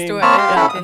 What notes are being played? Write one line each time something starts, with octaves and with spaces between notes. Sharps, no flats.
A#3 C4 C#5 A5 B5 F6
G4 F5 C6
C#4 E4 A4 B5
D#6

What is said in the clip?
historie. Ja, Ja.